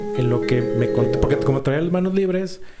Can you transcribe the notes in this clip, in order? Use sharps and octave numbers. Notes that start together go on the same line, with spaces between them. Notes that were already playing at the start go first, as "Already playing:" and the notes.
Already playing: G#3 G#4
E4 G#4
G#3 G4 A#4
G#4 C5
E4
G#4
A#4
G#3 G#4
E4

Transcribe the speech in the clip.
En lo que me conté, porque como traía las manos libres,